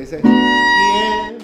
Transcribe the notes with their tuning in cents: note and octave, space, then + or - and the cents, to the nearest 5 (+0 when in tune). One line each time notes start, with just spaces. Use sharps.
A#5 +40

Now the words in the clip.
dice: ¿Quién